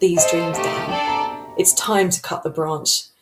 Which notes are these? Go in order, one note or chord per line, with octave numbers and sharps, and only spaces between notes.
F4 A4 C5 D#5
A3 D#4 G4 F5
D4 A4 D5 G5
A#5